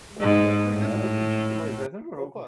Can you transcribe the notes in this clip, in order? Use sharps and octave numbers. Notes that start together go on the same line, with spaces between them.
G#2
A2